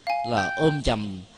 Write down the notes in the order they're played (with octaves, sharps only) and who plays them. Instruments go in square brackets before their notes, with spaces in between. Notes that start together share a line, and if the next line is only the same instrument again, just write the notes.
[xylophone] F5 G#5
[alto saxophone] G5